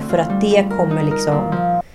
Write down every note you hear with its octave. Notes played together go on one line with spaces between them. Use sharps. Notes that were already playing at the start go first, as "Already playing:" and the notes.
Already playing: D2 C4
F4
G3
G3
A#4
D#4
A#4
A#2
F3